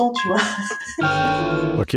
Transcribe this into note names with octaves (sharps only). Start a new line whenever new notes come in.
C6 G#6
G1 D#3 C#5 G5 F6
E3 E4 F4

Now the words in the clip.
ans, tu vois. ok.